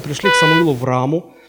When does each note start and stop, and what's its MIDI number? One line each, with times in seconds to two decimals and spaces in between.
0.25 0.59 71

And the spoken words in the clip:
пришли к Самуилу в Раму